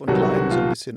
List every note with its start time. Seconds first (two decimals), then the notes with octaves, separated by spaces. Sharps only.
0.08 C2 C3 D#3 F#3 B3 F#4
0.22 F#4
0.36 F#4
0.51 F4